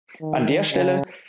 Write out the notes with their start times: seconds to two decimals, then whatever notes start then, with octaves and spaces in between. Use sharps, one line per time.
0.21 D#3
0.71 C#3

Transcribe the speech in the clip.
An der Stelle